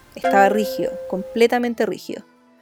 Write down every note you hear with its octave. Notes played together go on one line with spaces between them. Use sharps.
C4 C5 F5 G#6